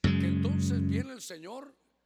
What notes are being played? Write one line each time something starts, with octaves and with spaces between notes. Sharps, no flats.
F#2 C#3 G#3